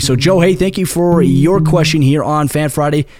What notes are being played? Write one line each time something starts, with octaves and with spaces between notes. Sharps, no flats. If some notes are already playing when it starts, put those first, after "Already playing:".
C#3
F3
D#3